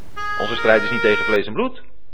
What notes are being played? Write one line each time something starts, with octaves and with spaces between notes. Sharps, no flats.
G#4
A#4